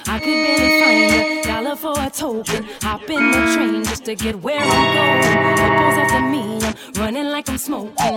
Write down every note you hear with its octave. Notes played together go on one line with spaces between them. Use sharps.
D#4 C#7
A#3 E4 F6 C#7 D#7
G#2 C3 E3 A#5 C#6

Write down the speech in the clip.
I could barely find a dollar for a token. Hop in the train just to get where I'm going. Popo's after me, I'm running like I'm smoking.